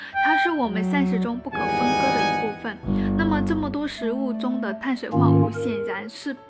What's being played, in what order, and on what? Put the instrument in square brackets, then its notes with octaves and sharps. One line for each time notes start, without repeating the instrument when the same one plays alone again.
[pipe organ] G5
F#3
[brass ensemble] G#1 E2 G3 D#4 F#5 G#5
[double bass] G1
[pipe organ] A3
G#2 D#3 A#3 C#4 F4
A#4